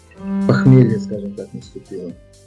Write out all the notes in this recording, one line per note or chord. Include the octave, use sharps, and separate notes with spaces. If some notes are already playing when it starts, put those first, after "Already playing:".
G3